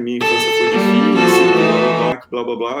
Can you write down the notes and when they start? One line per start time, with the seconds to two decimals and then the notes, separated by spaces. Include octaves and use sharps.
0.21 A4
0.71 G3 A#3
1.16 F3 F#4 A4
1.54 E3 A3 D#4